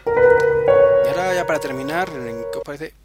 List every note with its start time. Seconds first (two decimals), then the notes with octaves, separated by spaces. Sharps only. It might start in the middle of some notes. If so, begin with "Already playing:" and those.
0.06 A#4
0.17 B4
0.25 A#4
0.38 B4
0.68 C#5